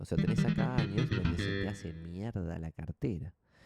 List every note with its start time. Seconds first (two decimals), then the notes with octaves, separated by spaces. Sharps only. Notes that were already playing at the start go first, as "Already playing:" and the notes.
0.17 D#3 G3
0.27 E3 G#3
0.38 D#3 G3
0.48 E3 G#3
0.58 D#3 G3
0.78 C#3 E3
0.97 B2 D#3
1.11 G2 A#2
1.24 E2 G#2
1.38 G2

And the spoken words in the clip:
O sea, tenés acá años donde se te hace mierda la cartera.